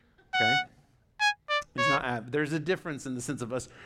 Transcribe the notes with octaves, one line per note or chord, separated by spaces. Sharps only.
F#5
G#5
D5
C#5